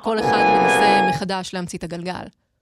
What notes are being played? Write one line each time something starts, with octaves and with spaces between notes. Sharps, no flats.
F#1 C2 A#3 B3 A4 G#5